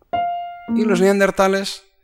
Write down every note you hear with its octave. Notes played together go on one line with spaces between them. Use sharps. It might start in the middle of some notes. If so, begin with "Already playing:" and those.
F5
A#3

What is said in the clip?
Y los neandertales